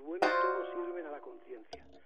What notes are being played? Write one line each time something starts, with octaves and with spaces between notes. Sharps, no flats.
F4 F#4 C5 D5 D#5